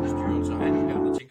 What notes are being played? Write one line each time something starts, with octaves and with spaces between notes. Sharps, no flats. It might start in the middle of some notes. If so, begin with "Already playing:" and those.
Already playing: F1 F2 D3
F1 F2 D3
G2 E3 A3 D4 F#4
E3 A3 D4 F#4